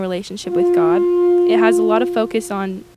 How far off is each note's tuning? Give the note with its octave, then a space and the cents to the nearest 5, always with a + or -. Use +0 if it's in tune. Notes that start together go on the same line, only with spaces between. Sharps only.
F4 +15